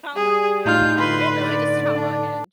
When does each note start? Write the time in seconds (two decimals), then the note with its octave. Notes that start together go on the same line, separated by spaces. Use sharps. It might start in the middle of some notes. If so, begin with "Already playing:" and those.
0.16 G3 G#4
0.66 A2 D#4 F4 F6 G6
0.98 D3 B4 C6
1.40 D5
1.95 D4